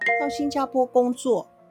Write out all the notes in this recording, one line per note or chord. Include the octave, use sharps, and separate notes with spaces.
A#6
A#4 F5 C7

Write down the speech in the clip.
到新加坡工作，